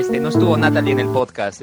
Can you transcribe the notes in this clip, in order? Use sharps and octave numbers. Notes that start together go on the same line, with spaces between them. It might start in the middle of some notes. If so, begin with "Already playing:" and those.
Already playing: F#4
A#3
A2
D4
G4